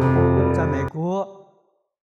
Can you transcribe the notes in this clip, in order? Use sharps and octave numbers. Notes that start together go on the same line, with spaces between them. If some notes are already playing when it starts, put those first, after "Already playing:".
Already playing: F2 C3
F2
G3